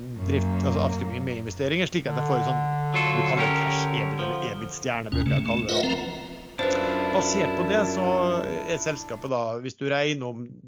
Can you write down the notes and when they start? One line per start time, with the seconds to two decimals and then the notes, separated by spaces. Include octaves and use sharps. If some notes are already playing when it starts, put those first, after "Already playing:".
0.17 F#2 A#3
2.03 D3
2.94 F#3 F4 A4
3.37 C#4 G4 A#4
4.19 F3
5.12 D#2 B2 C#4
5.26 C#3 A3
5.46 A3
5.69 F4 A#4 B4 D#5 E5 F#5
5.83 F3 C4 A#5
6.59 F#2 D4 E4 F4 B4 C5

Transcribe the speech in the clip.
drift, altså avskrivninger med investeringer, slik at jeg får sånn du kaller det cash EBIT, eller EBIT-stjerne, bruker jeg å kalle det. da. Basert på det så er selskapet da, hvis du regner om